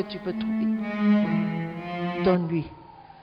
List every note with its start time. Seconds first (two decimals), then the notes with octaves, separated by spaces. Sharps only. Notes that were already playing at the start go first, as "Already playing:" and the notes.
Already playing: G#3
0.34 A3
0.80 G#3
1.28 E3
1.76 F3